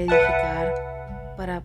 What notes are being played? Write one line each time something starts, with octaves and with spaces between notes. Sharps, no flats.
B4 E5 F#5 A5